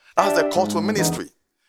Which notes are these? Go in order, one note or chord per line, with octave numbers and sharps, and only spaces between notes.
D4 G4 E5 A5
G#2
E2 D3 B3 D#4